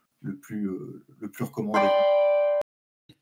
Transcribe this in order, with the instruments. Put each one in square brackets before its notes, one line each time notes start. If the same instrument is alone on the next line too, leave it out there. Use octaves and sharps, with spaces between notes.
[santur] D5 G5 B5 C6